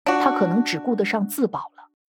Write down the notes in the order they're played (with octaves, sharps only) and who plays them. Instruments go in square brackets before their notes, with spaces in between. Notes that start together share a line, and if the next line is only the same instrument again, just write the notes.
[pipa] D4 F#4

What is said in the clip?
她可能只顾得上自保了。